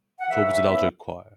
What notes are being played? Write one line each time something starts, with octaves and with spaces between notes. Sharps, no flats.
F#5
F#2 C#3 E3 E5
E5
C#3 E3 B3 D#4 E5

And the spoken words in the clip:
说不知道最快，